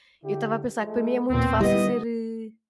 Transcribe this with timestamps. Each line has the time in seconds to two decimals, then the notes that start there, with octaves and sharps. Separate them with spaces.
0.23 D3 E4 G4
0.79 F3 G#3 A3
1.30 D#2 A#2 B3 C4
1.61 B2 D3 D#3 G3 B3 E4 D#5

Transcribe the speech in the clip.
eu estava a pensar que para mim é muito fácil ser eh,